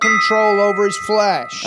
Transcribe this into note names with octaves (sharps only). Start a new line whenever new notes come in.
D#6 E6 B6 C7 D#7